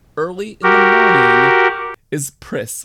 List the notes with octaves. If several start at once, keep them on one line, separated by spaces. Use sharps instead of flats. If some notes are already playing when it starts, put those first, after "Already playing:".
F#4 G4 A#4